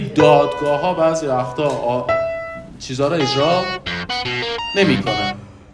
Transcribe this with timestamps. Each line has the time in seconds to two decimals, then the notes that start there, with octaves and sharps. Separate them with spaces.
0.20 B4
2.09 E5
3.21 G#4
3.41 F#4
3.87 F2
4.10 B3
4.25 B2
4.42 A#3
4.59 A#5
4.82 G2
5.07 F#4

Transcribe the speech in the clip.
دادگاه ها بعضی وقتا آ- چیزها رو اجرا نمی‌کنن.